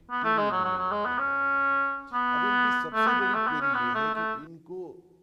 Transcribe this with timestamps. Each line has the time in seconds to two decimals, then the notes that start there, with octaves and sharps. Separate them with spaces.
0.11 B3
0.24 A3
0.38 G#3
0.51 F#3
0.64 F#3
0.78 F#3
0.91 G#3
1.06 B3
1.18 C#4
2.13 B3
2.93 A3
3.07 B3
3.21 B3
3.34 A3
3.47 B3
3.61 C#4
3.74 B3
3.94 A3
4.15 A3